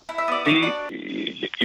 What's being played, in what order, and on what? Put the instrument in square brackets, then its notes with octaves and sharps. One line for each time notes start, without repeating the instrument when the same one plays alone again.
[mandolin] E4
E5
B3 D5
F#4 C#5
D4 D5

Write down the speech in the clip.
Et il